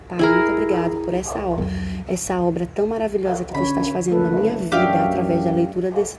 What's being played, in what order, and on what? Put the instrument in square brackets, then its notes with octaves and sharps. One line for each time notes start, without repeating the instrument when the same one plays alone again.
[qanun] E4 G#4 A#4
[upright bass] F2 F#3
[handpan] D3 C#5 [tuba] C#4 [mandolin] B5
[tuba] F#1 [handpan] A3 A4 B4
[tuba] F#2 [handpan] D4 F#4 E5 [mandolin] G4 F5